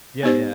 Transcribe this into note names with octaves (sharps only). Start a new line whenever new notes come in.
B3 D#4 G4 C5